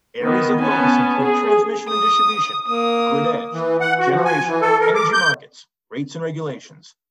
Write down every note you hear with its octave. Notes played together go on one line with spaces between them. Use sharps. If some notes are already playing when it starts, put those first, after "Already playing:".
D#3 B3
B3 C#4 G#5 A5
G#4
D#6
A#3 D#6
E3
F#5
F#4
F3
G#5
E3
A4
A#4
D6
G6